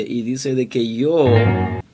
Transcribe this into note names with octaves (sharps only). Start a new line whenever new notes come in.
G#2
A#3
F#2